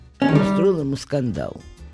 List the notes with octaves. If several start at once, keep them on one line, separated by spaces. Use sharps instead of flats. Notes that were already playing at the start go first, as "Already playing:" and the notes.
C#4
D#3
G3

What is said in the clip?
и устроила ему скандал.